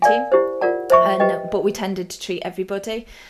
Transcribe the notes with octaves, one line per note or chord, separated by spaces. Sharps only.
A#4 D5 F5 G#5
E4 G4 C5
F4 A#4 D5 F#5 A5
C5 E5 A5 C#6
G4 B4 D#5 G5